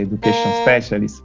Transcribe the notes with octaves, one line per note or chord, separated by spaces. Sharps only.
A#3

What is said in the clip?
Education Specialist